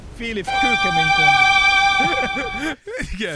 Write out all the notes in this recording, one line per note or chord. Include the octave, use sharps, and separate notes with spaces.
G5 D6